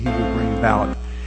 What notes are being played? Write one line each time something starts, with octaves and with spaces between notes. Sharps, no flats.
A2 A3 C4 C5 F5
A2 G3 C4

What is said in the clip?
he will bring about.